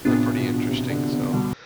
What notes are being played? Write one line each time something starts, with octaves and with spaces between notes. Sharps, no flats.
A2 C3 E3 B3 D4 F4
B2
C3
D3
C3
B2 D3 G3